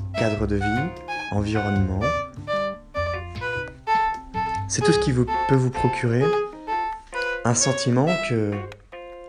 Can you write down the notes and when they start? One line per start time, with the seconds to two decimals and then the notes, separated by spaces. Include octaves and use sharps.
0.15 E5
0.61 F#5
1.08 G#5
1.55 F#5
2.02 D5
2.48 D5
2.95 D5
3.42 B4
3.88 A4
4.35 A4
4.81 G#4
5.28 A4
5.75 A4
6.21 G#4
6.68 A4
7.15 B4
7.61 C#5
8.07 E5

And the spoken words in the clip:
cadre de vie, environnement. C'est tout ce qui peut vous procurer un sentiment que